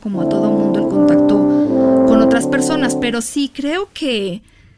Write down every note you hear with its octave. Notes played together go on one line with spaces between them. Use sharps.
D3 A3 C4 E4
C3 G3 D4
A2 G3 C4 E4
D3 F#3 C4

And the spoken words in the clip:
como a todo mundo el contacto con otras personas, pero sí creo que